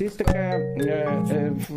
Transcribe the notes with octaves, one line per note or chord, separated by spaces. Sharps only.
C3 F#3 C#5
A#4
G#4
A#2 F3 G#3